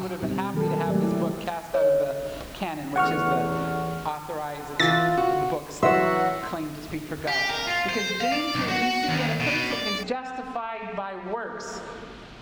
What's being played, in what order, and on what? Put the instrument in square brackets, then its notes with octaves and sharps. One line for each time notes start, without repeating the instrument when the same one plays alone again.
[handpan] B2 G3 C4
D#3 F3 F#3 A#3 C4 A4
F#3 G#3 A3 G4 D5
E4 A4
[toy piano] C#5
[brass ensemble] A1 E2 [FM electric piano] F#5 C#6 F6
[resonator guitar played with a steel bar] E3 [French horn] F4 [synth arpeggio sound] A6
[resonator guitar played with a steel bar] F#4
[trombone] E3 [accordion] F#3 F#4 F#5 [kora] E5 [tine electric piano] C6
[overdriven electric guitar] G4
A#4
F4
C5
F5
D5
B1
F#4
D#2
B2
D5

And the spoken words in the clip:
would have been happy to have this book cast out of the canon, which is the authorized the books that claim to speak for God. Because James says, you see that a person is justified by works